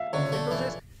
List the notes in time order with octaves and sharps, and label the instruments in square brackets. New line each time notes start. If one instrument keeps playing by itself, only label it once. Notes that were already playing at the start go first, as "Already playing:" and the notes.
Already playing: [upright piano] E5 F5
[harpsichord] D3 [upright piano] C#5
[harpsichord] A3
E3